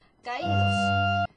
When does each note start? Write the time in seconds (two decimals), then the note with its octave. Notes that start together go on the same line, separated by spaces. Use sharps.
0.42 G2 F5
0.79 G2